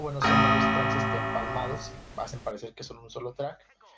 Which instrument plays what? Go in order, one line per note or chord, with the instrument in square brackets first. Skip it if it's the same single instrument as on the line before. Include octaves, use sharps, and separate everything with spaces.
[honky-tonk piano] A1 D#6